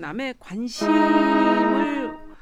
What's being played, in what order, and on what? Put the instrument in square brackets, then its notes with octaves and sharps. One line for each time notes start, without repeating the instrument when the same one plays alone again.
[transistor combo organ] G#3 E4 [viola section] D#4 A#5